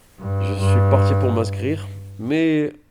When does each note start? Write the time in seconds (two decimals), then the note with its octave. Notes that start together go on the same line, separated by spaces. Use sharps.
0.19 G2
0.59 G2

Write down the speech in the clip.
Je suis parti pour m'inscrire, mais